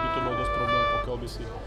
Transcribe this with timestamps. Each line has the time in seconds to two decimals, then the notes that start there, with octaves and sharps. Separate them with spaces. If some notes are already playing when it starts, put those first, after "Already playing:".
Already playing: E4
0.30 D5
0.67 D5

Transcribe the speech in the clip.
by to bol dosť problém, pokiaľ by si